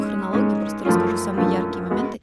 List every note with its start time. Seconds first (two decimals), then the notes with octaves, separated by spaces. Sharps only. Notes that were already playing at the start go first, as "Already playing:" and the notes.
Already playing: G#2 G#3 C#4
0.33 G#2 G#3 C#4
0.85 F#2 F3 A3 C#4 F4
1.37 F#2 F3 A3 C#4 F4
1.90 G#3 B3 F#4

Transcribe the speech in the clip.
хронологии, просто расскажу самые яркие моменты.